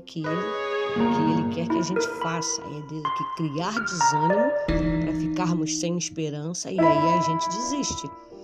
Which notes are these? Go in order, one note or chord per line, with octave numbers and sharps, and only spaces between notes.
G#4 B4 C#5 D#5
G1 A#2 A#3 A#5
E4
A#4
B5
C6
F6
A#5
D5
E3 D#4
E4 B5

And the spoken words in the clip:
que ele, que ele quer que a gente faça. É de, que criar desânimo para ficarmos sem esperança e aí a gente desiste.